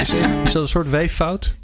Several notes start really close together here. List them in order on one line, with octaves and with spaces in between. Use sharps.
D4 G#4 E4 G#3 D3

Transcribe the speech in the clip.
Is, is dat een soort weeffout?